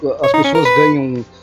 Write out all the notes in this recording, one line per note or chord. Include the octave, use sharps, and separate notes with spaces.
C#5
D#4
C#4
A#4
B4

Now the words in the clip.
as pessoas ganham,